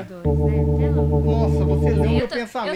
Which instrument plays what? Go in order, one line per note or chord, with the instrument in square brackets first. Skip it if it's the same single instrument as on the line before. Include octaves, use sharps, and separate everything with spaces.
[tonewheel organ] D#2 D3